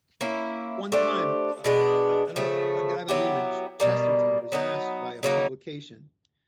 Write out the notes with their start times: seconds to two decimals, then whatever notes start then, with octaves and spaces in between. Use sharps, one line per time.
0.21 A#3 C#4 E4
0.92 A3 D4 G4 C5
1.64 B2 G#3 B3 D4
2.36 C#3 F3 A3
3.08 F#3 B3 E4 G4
3.80 B2 G3 A#3
4.52 F#3 B3 D#4
5.23 C#3 F#3 A#3 D#4